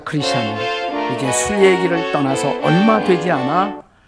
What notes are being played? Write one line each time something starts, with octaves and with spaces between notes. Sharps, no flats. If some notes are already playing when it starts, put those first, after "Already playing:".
C#4 F#4 A4 C5 F5
F4 A4 C5 F5
A3 D4 F4 A#4
F#4 B4 D#5 G#5
C#4 F#4 A#4
F#4 A4 C#5
B3 E4 A4 C5
D4 F#4 A4 D5 G5
B3 D4 F4 G#4
D4 F#4 A4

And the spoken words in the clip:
크리스찬이 이제 순례 길을 떠나서 얼마 되지 않아